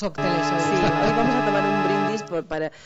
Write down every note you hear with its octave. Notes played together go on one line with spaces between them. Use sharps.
D3 G#4 E5